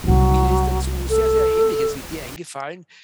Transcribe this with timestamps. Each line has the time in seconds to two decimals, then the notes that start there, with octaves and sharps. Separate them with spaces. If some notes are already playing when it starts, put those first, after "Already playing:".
0.04 C2 F#3 A3
1.10 A4